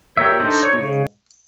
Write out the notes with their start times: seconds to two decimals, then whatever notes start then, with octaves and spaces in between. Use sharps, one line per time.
0.17 G4 A#4 C#5 E5
0.40 D4 D#4 A4 C5 A#5
0.63 C#5 C#6
0.78 C#3